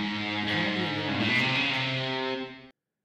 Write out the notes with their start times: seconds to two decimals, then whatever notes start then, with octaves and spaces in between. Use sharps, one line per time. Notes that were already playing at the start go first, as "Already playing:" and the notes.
Already playing: G#2
0.47 G#2
1.08 G2
1.19 A2
1.29 B2
1.40 C3
1.55 C#3
1.71 C3